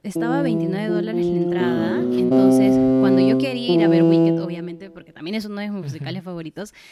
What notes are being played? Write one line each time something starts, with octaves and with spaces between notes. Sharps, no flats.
E3
F3
F3
B2
A2
B2
C3
F3
E3